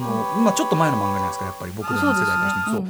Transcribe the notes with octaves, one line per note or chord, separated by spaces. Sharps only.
G4 B4 C#5
A5 D#6 F6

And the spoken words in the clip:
のまあちょっと前の漫画じゃないですかやっぱり僕らの世代からしても。そうね。